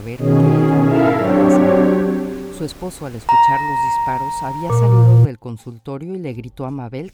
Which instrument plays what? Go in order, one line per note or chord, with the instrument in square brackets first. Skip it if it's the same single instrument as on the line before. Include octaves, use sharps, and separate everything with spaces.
[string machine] B2 D#3 C#4 G#4
E4 A4 A#4 E5 F5
F#3 C4 D4 G4 C#5
[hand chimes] A#5
[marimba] A#2